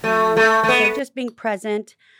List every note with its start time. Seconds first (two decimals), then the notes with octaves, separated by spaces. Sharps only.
0.04 A3
0.37 A3
0.64 A3
0.69 B3